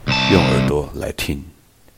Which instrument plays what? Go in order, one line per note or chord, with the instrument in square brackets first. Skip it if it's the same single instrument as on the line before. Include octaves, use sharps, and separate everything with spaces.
[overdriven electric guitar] C2 A5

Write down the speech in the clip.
用耳朵来听，